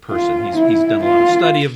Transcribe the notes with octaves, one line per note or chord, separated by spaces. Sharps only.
F4
E4
F4